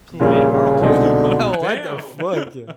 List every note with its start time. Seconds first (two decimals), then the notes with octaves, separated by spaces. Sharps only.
0.20 A#1 A#2 C#3 G3 A#3
0.51 C#3
0.81 C2 B2 D3 G#3 C4 D#4